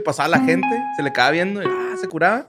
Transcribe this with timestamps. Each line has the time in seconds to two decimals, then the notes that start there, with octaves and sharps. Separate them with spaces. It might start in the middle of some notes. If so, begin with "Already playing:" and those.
0.35 C4
0.63 G#5
1.65 F#4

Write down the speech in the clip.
Pasaba la gente, se le quedaba viendo y ah, se curaba.